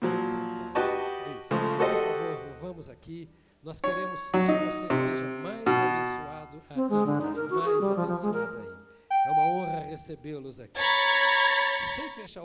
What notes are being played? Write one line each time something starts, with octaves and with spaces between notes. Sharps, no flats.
A#2 F3 F#3
F#4 G4 B4 D#5 A5 C#6
C#3 F3 G#3 A3
F#4 G4 A4 C5 D#5 F#5
C#5
F#3
D#4
C3
B2
C4
G#3
D3
D#4
A#4
F#4
G#4
G3
F3
F3
G#3
A#4
G5
C#5 A#5 B5 G#6 A6 C#7